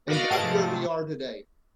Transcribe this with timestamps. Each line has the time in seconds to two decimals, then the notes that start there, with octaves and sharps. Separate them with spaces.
0.07 F#4 A#4 B4 D5 D#5 F5
0.30 G#2 A3 G#4 D#5 A5 D7
0.43 C3 F3 A3